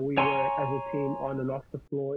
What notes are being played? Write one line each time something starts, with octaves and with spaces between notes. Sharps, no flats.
C#5 G#5 A#5 C6 C#6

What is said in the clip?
we were as a team on and off the floor